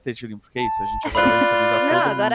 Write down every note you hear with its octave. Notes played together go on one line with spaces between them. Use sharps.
A5
F4 D5 B5 F#6